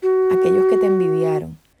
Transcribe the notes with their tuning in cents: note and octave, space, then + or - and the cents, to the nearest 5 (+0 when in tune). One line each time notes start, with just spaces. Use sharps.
F#4 +20